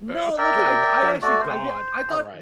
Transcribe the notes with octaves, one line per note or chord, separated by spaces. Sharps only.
A#4 D5 E5 G5
A3 F#4 D5
C5